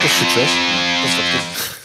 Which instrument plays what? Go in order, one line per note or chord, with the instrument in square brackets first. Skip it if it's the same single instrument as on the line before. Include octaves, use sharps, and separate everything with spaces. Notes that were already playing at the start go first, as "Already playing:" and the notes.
[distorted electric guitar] F2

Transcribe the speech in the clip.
Dat is succes. Ja. Dat is wat het is.